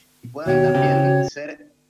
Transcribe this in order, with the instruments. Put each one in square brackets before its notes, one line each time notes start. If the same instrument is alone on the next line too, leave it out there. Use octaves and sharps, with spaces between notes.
[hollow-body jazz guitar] D#2 B2 G4 [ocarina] F#4 [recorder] C#5
[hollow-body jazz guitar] C#3 C4 G4